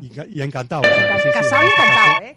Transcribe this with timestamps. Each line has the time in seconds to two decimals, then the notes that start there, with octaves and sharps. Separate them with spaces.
0.84 D5
1.55 A5 C#6